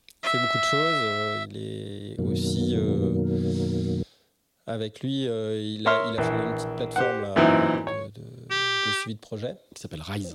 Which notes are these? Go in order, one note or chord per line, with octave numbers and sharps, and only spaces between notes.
E5
F#2 B2 D#3 F#3 A#3
A#4 C#5 E5 C6 F6
A#1 E3
G4 C5 F#5
F#2 A#2 E3 C4 D#4 E4
C#5
G4